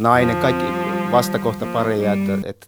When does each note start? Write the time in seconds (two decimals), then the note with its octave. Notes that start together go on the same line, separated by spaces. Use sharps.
0.14 F2 F3
0.33 D3
0.51 C4
0.70 G3
0.87 G3
1.06 D#3
1.24 G3
1.42 D#2
1.60 F3 A#3
1.79 A#3
1.98 G3 D4
2.15 G2